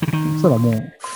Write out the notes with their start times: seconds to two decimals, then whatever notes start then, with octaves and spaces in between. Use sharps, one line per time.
0.02 D#3
0.08 C#3
0.13 D#3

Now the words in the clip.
そしたらもう、